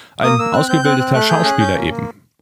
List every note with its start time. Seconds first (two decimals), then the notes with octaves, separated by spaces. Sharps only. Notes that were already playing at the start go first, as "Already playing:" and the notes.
0.23 A#3 D#6
0.39 A#3 E6
0.53 C4 F#6
0.69 C4 G6
0.84 C4 F#6
0.99 C4
1.14 A3 F#6
1.29 G#4 G6
1.44 C#4 F#6
1.59 C#4 G6
1.75 A#3
1.90 A#3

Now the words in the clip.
Ein ausgebildeter Schauspieler eben.